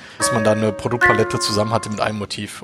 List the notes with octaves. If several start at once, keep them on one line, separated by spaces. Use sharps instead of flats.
D#4 C#5
F4 F#6 A6 B6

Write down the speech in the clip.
bis man dann eine Produktpalette zusammen hatte mit einem Motiv.